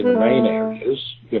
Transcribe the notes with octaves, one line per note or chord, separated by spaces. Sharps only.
B3
A3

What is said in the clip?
in the main areas, you